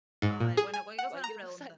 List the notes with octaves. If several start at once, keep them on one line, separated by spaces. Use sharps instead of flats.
G#2
A#2
G#4
G#5
F#5
A#5